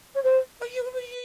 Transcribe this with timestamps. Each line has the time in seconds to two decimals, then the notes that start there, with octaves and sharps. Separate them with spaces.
0.15 C#5
0.23 C5